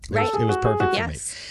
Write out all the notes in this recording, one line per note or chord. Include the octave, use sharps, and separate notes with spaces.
A4
G#4
F#4
G#4
F#4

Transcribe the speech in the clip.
It, Mm-hmm. Right. was, it was perfect for me.